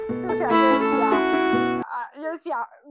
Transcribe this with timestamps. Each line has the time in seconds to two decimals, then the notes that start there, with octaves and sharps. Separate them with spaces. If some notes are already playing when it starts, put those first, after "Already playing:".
Already playing: A4
0.09 B2
0.29 A4
0.49 A3 E4
0.70 C#4
0.81 A4
0.92 C#4
1.12 E4 F#4
1.33 E4
1.53 B2